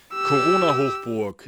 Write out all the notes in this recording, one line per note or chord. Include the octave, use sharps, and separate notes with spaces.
G4 E6